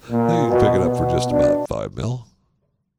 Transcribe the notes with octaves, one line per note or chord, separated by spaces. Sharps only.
A#2
B2
B2
D4